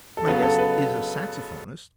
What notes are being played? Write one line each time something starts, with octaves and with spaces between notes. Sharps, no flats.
A4
C#3 F#3 B3 B4
A4
B4